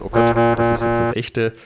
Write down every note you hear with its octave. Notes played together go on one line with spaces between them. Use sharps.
A#2
A#2
A#2
A#2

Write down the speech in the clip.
oh Gott, das ist jetzt das Echte.